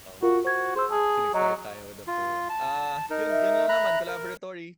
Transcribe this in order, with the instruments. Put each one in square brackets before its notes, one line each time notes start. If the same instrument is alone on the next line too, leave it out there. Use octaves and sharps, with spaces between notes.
[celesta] F4 A#4 F5 [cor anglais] F#4
[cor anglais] F#4 [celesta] C5 G#6
[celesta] G#4 E6 [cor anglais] C5
[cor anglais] G#4 [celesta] A5
[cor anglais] F#3 [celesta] D#5 A#5
[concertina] F4
A5
D#4 A#4
[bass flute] E5
[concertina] A#5 B5 F#6
A#4